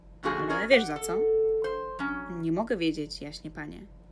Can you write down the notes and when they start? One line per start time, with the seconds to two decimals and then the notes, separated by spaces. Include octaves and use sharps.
0.23 B2 D3 F3 F#4 G#4
0.49 C#4 F#4 G#4 A#4 C#5 D5
0.71 G4 F#5
0.96 A4
1.64 C5
1.99 F#3 C#4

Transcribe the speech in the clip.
Ale wiesz za co? Nie mogę wiedzieć, jaśnie panie,